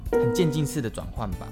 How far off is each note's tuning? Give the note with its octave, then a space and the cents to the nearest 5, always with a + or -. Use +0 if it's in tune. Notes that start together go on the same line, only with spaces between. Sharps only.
B3 +0 A#4 +0